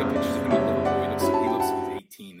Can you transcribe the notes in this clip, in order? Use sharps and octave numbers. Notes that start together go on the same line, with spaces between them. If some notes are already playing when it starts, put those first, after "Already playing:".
Already playing: F#1 E2 C#3 G3 C#5
D5
F#1 E2 C#3 G3 C#5 E5
D5 F#5
G2 F#3 C#4 E4 B5
A5
G5
F#5 A5